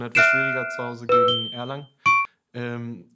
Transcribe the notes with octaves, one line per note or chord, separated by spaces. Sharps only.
E5 F6 F#6 C7 D7 E7
B4 E6
G7
C#6 D7